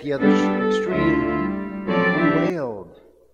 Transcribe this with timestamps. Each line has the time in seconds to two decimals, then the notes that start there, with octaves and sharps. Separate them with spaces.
0.19 G3 B3 D4 A4
0.58 A4
0.92 D2 D3 E4 F4 E5
1.41 G3
1.86 F3 F#3 C4 C#4 A4 D5
2.16 E3 D4 G4 E5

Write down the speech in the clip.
the other extreme, we wailed